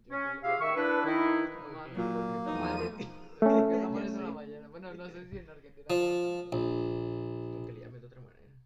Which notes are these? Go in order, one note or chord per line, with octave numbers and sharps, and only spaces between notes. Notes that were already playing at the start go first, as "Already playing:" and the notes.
C#4
F4 G4 G#4 E5 F5
D#3 E5 C#6
D4 E4 B4
D#3 D#4 E4
A#2 F#3 A#3 F4
E2 F3 D#4 D#7
A3 C#4
F3
A#1